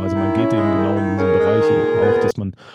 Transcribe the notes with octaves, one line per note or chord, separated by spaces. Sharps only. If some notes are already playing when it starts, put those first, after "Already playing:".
Already playing: E4
D#3
C#4
G#3
D#3
D#3
C#4 G#4 A#4
G#3
D#3
A#2
B3